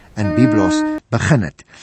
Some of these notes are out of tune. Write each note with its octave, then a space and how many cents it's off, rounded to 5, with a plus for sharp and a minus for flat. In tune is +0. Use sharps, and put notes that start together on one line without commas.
D#4 -20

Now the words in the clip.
in Byblos begin het.